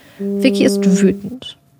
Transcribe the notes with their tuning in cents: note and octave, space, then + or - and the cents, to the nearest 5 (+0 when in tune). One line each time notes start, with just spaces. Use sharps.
G3 +30